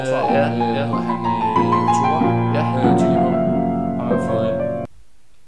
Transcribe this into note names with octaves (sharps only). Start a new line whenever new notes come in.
G#5
A#2 F3 A#3 G5
G#5
A#2 F3 A#3 C6
B5
A#5
A5
A#2 F3 A#3 B5
C6
G#5
G5
A#2 F3 A#3
F#2 C#3 F3 A#3 F#5
E5
F5
E5
F#2 C#3 F3 A#3
F#2 C#3 F3 A#3 C5
C#5
C#5
D5